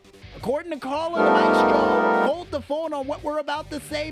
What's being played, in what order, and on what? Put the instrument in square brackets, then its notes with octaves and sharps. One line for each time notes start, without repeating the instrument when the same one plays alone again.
[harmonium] F3 G3 A3 B3 D#4 A#4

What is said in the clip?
According to Carl and the Maestro, hold the phone on what we're about to say